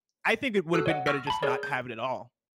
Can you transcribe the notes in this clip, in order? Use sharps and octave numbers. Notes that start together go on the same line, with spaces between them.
F#4 A4 D#6 E6 F#6
C#5 D#5 F#5
C#6 E6 F6 A#6 B6
A5 B5
G#4 A#4 C#5 D5
G6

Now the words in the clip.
I think it would have been better just not have it at all.